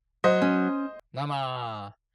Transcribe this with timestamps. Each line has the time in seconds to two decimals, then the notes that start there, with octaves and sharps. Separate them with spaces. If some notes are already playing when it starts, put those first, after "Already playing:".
0.24 F#3 C5 D#5
0.42 C#4